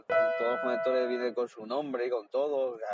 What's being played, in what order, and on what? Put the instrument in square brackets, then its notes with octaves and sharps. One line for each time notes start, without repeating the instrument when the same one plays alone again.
[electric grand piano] B4 E5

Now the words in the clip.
Todos los conectores vienen con su nombre y con todo,